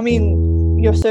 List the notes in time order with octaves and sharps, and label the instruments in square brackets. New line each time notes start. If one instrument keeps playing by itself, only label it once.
[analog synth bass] E2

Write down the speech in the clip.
mean, you're so